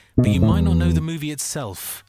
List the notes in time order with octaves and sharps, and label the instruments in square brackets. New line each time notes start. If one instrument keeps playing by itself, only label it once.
[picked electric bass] B2
G#2
F2
A2
E2